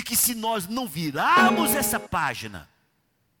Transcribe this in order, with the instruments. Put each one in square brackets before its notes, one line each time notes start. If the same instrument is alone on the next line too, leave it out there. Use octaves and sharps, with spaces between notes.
[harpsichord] D2 C#6 D#6 [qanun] G#3 [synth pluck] A#3 G#4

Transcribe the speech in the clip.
que se nós não virarmos essa página,